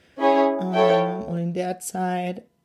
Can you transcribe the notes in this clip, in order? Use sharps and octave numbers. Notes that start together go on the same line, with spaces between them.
C#4 E4 G#4 C#5
E4 A4 C#5 E5 G5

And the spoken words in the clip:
Ähm, und in der Zeit